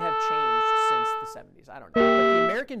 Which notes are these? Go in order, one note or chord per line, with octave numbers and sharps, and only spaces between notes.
A4
A#3 G4 E5